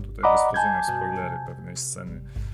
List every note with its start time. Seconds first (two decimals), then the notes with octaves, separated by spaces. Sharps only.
0.23 D5 D#5 F#5 A#5 B5 D6
0.54 G#5 A5 G6 G#6